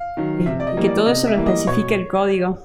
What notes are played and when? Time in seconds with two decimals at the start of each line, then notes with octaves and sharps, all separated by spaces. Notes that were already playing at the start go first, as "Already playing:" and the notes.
Already playing: F5
0.17 D#3 F#3
0.46 C3 E5
0.60 D5
0.67 D#5
0.77 E3 G3 A#3
0.87 D5
1.06 C3 D#5
1.27 E5
1.36 E3 G3 A#3
1.47 D#5
1.67 B2 C#5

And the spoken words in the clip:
Este, Que todo eso lo especifica el código.